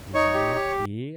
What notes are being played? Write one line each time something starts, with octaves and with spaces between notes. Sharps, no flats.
D#4 C#5 C#6
G4
G4